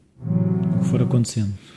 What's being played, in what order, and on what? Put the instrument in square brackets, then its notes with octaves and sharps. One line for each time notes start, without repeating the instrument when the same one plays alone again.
[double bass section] A2 C3 E3 F#3